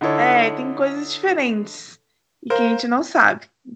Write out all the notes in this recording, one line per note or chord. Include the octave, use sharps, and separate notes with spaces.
D3 D#4 E4 A4 C#5
A#4 C5 F5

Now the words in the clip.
É, tem coisas diferentes e que a gente não sabe.